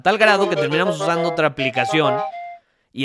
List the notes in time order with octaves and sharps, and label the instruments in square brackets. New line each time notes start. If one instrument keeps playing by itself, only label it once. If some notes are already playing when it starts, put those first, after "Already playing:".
[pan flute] G#4
[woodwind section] G#3 [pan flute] G4
[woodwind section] G3
[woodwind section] G#3 [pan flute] F4
[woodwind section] G3 [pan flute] A#4
[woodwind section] F3 [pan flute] A#4
[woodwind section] G#3 [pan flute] C#5
[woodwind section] G3 [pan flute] E5
[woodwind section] E3 [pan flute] F5
[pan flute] E5
G5
[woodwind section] G#3
[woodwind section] G#3 [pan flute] F5
[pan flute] G5
F5